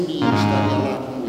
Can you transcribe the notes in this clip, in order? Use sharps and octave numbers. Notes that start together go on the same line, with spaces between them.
A#2
A#3
G#2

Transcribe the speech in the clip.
mim, eu estaria lá com